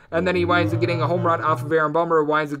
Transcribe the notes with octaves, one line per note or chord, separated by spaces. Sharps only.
F#2
G2
G#2
A#2
B2
A#2
A2
B2